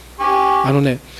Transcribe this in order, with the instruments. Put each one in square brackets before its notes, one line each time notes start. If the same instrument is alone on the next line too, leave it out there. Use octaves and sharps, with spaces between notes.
[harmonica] G4 G#5 C#6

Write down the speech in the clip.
あのね